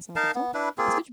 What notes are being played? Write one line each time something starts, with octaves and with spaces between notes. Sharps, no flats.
D#4 A#4 F5 A5
B3
D4 E4 B4
A#3 C4 F4 G#4